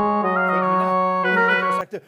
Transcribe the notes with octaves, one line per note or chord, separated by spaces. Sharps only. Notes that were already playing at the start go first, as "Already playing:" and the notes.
Already playing: G#3 C#5
F#3 D#5
F5
D#5
C#5
F#3 B4
A#4
B4
C#5